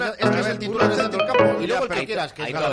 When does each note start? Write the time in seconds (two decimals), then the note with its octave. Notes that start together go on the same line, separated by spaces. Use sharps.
0.22 B2 G#3 E5
0.80 A2 G#3 E5
1.00 E5
1.20 D#5
1.34 B4
1.39 A2 G#3 C#5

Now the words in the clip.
Es que es el titular en el centro del campo. Y luego el que quieras, que